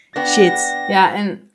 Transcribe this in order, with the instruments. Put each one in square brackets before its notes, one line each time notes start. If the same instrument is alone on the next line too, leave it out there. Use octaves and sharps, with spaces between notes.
[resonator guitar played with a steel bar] B3 D4 [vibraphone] F#5 G5 [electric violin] A#6